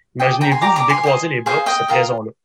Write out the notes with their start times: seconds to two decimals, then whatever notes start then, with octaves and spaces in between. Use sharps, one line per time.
0.20 G#4 D5 D#5 G5
0.41 G5 A#5
0.52 G#5 C6
0.61 G4 D5 A#5 D6
0.76 A#5 D6
0.89 G#5 C6
1.03 G4 C5 D#5
1.46 G#4 C5 D#5 F5
1.66 D#5 G5
1.88 F4 A#4 D#5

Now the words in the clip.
Imaginez-vous vous décroiser les bras pour cette raison-là,